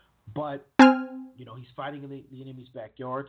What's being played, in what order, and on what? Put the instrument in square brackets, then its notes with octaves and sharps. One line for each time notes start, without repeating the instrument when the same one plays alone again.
[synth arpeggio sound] C4 G#5 F6